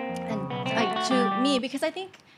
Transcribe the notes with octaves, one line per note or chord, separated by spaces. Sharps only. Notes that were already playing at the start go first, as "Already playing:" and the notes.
Already playing: A#3 C4
F2
C#3
B1 B3
A3 C4
F4
F#4
A3
F#4
G3 G4
G3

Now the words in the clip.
and like to me because i think